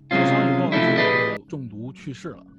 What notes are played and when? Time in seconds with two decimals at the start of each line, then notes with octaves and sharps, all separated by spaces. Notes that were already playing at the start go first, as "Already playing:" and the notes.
0.11 C3 F#3 G#3 C#4 F4
0.72 C3 F3 A3 D#4 E4
0.97 G4 G#4 B4 D5 D#5